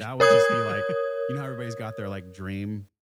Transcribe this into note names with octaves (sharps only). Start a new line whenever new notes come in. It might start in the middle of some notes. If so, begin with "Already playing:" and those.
A#4 C#5 D#6 G#6